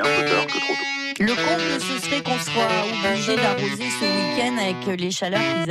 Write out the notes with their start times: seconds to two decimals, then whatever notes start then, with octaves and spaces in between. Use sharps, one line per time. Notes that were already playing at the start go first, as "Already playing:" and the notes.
0.04 D3 C#4
0.27 D4
0.49 C#4
1.28 G3
1.37 E3 A3
1.58 G3
1.81 F#3
2.03 E3
2.25 E3
2.48 D3
2.59 G3
2.69 E3 F#3
2.82 F#3
2.92 E3
3.03 G3
3.14 D3
3.28 A3
3.36 D3 B3
3.58 C#3
3.81 B2
4.02 D4
5.35 C#3 E4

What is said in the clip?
un peu tard que trop tôt. Le comble, ce serait qu'on sera obligé d'arroser ce week-end avec les chaleurs qu'ils